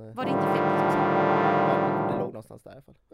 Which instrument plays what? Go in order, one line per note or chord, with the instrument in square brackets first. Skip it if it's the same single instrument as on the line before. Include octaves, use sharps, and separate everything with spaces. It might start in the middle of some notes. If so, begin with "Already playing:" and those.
[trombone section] A2 D3 D#3 F3 G3 F4